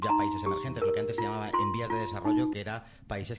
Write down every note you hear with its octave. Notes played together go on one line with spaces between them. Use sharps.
C6
D#4 A#5
G4
A#4
F4
F4 C6
F4
D#4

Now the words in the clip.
ya países emergentes, lo que antes se llamaba en vías de desarrollo, que era países